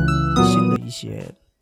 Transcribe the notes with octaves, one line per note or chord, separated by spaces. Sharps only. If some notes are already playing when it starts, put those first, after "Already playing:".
Already playing: C#2 C#3 E3 F#6
E6
A#2 F#3 B3 D#6